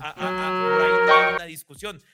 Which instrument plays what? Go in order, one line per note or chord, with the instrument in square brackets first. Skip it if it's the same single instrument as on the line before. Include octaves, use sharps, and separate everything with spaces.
[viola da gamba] F#3
[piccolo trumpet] A#4
[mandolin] D#5 G5 C#6